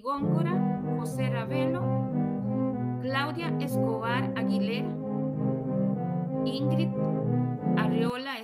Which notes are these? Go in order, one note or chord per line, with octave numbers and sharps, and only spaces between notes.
D3 F3 G#3
D#3 G3 B3
D#3 B3
C3 G3 C4
C3 F3 C4
B2 G3 C4
D#3 G3 B3
B2 G#3 C4
B2 B3
B2 B3
D#3 G#3 B3
B2 G#3 C4
B2 G3 C4
B2 G3 C4
D#3 G#3 B3
D3 G#3 C4
C3 D#3 G#3 C4
D#3 G3 C4
D3 F3 B3
D#3 G#3 C4
C3 G3 C4
C3 D#3 G#3 C4
B2 B3
D3 F3 G#3 B3